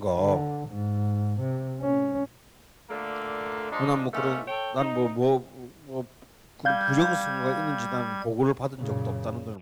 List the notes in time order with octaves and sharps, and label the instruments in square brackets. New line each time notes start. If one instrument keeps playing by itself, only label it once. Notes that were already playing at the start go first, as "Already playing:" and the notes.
[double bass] D3
G#2
C3
C#4
[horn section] A#2 D3 A3 A#3
F3 G#3 D4 D#4
G#2 A3 A#3 C#4
A4 C#5 G5
D#4
[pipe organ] G3 G#6 [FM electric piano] F5 G6
[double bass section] F#2 A#2 C#3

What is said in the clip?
거. 음. 어, 난뭐 그런, 나는 뭐, 뭐, 뭐, 그런 부정선거가 있는지 나는 보고를 받은 적도 없다는 등